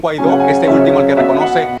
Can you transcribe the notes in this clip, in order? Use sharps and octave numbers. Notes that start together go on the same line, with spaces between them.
C#3 F#3 C#4 G#5
F#5
G#5
C#5
C#3 F#3 C#4 E5
B2 B3 E5
F#5